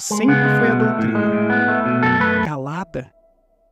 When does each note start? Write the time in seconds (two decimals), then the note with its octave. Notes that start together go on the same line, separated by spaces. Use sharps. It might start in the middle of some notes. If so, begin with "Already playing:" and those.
0.11 G#3
0.28 C#3 B3
0.45 G#3
0.63 B2
0.80 A3
0.98 A2
1.15 G#3
1.33 A2
1.50 B3
1.68 A3
1.86 B2
2.03 F#2 A4
2.20 A3 B4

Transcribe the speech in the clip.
sempre foi a doutrina. Calada,